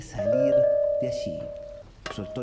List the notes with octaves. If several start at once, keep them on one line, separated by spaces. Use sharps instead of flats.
D#5
D5
C5
D5
D5
D#5